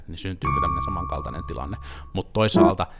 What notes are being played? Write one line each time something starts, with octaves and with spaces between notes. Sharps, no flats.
C#2 C#6 D6
F#3 G#3 E4 F4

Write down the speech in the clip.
niin syntyykö tämmöinen samankaltainen tilanne. Mutta toisaalta